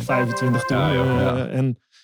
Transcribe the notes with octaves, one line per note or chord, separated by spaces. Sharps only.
G3 C5
G3 C5
A#2
C5
A#2
B4
G3
F#3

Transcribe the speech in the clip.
25 toen. Ja, joh, eh, en